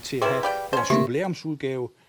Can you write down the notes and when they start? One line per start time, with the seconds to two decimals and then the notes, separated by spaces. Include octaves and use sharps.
0.22 C3 C4 E4 G#4 B4
0.43 G4 D5 F5 G5 B5
0.73 C#4 C5 D5 G#5 A5
0.90 C#3 A3 A#3 E4 G4 C5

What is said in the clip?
til at have vores jubilæumsudgave